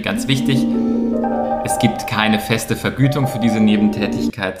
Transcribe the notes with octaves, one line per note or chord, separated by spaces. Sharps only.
A#3
C4
A#3 D4
C4 D#4
F#4 A4
G4 A#4
C5 D#5
G5
D5 F#5
D#5 G5
D#5 G5
D5 F#5
D#5 G5
D5 F#5
F#4 A4
D#4 G4
D4 F#4
A#3 D4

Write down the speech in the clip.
ganz wichtig. Es gibt keine feste Vergütung für diese Nebentätigkeit,